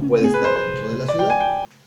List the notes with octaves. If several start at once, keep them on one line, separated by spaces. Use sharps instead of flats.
G#4
B4
C5
C5
D5
G5
G#5
G5